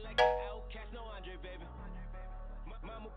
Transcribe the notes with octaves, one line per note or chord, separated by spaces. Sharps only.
B4 D#5 F#5 G#5 A#5